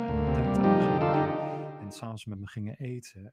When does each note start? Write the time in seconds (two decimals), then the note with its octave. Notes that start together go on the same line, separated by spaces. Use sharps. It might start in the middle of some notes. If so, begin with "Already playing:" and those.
Already playing: A#3
0.08 D2
0.27 C3
0.45 G3
0.63 F3 D#4 G4
0.82 D3
1.01 D3 F4 A4
1.13 D#4 G4